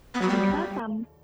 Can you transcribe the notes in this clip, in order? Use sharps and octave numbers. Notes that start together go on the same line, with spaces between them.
B3
F#3
G3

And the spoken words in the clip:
bisa sam,